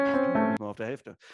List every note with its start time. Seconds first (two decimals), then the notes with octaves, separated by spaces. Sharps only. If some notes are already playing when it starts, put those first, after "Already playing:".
Already playing: C#4
0.14 C4
0.35 A3